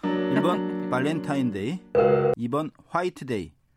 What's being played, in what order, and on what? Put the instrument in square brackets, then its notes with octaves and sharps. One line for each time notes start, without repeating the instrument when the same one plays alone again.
[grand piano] F#3 A#3 D4
[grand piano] C#2 F#4 F5 [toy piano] A#4 B4